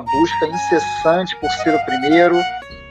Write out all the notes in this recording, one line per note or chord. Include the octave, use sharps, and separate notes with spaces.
A#5
A#5
G#5
F#5
D#5
F5
F#5
F#5
F5
F#5